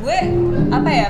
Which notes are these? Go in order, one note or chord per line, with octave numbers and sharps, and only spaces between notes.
E1 F4
E2 D3 G3 D4